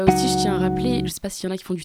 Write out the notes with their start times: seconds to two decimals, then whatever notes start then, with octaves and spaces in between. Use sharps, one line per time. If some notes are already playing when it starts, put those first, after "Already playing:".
0.08 C#2 F#3 D#4 F#4 F#5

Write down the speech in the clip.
aussi, je tiens à rappeler, je sais pas s'il y en a qui font du